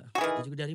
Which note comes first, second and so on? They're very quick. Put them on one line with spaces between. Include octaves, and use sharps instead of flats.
F#4 G#4 E3 D#3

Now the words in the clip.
ada juga dari